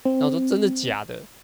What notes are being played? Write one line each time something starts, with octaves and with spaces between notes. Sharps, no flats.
C4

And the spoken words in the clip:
那我说真的假的？